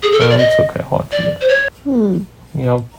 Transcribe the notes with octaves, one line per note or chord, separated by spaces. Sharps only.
G#4
A4
A#4
D5
D#5
D5
C5
C#5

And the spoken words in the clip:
刚刚扯开话题了，嗯，你要